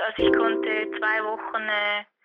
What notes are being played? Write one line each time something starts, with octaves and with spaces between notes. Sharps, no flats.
E4 F#4 G4 A#4 C5